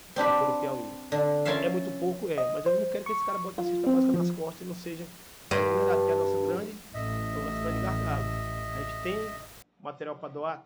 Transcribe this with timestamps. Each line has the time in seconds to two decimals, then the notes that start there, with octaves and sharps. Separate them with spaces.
0.16 C4 D4 G4 B4
1.12 D3
1.45 C#4 F4 A#4 C#5 E5 F5
2.38 D#5
2.66 C5
3.06 C#6
3.58 F4
3.87 C4
4.14 F3
5.51 G2
6.94 A1 D#5 E5